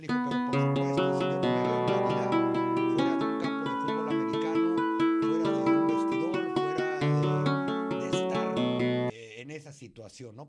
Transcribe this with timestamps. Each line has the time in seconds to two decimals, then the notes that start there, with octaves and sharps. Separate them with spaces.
0.09 B3
0.31 B3
0.53 C#3
0.76 C#3
0.97 F#3
1.20 F#3
1.43 B2
1.65 A3
1.88 G3
2.10 G3
2.32 E4
2.54 E4
2.77 G4
2.98 C#4
3.21 A3
3.44 C#4
3.66 B4
3.88 A3
4.10 E4
4.33 A3
4.55 E4
4.77 B4
5.00 E4
5.22 A3
5.45 G3
5.66 E4
5.89 G4
6.12 G4
6.34 F#4
6.56 F#4
6.78 F#4
7.01 D3
7.23 F#3
7.46 C#4
7.68 A3
7.91 F#3
8.13 F#3
8.35 A3
8.57 B2
8.79 B2